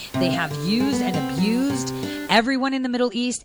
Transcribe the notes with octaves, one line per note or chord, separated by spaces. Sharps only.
C3
F5
D3
G#3
B3
C4
F#3
C3
D4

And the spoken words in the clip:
They have used and abused everyone in the Middle East.